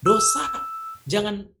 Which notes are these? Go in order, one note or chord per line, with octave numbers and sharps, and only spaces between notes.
E6